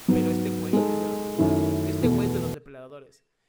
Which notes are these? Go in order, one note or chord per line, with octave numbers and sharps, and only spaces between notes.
G#2 F#3 B3
G#3 D#4 A4
F#2 D#3 A3 E4
E2 B2 A3